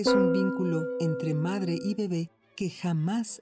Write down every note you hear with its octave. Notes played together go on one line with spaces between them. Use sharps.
C4 B4 F6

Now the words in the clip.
es un vínculo entre madre y bebé que jamás